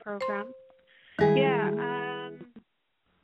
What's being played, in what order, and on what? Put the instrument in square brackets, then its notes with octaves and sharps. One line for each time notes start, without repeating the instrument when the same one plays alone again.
[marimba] C5 C6
[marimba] D#3 G3 G#3 [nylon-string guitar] E4 G#4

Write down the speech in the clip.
program. Yeah. Mhm. Um,